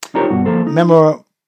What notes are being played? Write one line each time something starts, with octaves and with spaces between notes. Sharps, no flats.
D#4 F4 G4 A#4 C5 C#5
G2 B2 F#4
F3 A#3 A4 C5
D#4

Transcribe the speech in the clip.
memor,